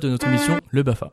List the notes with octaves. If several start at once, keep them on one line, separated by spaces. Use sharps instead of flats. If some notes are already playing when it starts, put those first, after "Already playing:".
D4